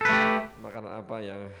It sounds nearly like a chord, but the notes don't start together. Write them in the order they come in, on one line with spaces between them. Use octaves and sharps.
A4 B4 A3 G4